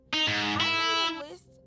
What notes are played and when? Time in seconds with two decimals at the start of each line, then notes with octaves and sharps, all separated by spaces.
0.14 D#4
0.28 G#2
0.60 E4